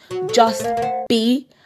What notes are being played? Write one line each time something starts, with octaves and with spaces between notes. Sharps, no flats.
F#3 F#4
F#3 A4
A3 C5
A3
A#3 F5
A#3
C4 F#5